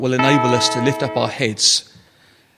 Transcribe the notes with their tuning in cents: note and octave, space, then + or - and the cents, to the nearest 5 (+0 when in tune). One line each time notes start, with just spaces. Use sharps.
E4 -45 A4 -20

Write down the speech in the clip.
will enable us to lift up our heads,